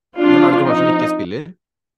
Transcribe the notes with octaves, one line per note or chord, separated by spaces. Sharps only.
F3 C4 D4 F4
D#4